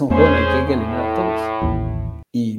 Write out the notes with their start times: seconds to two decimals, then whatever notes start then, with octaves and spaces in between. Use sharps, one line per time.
0.10 E2 A3 B3 C#4 G#4 C5
0.68 A2
1.61 A1 D#2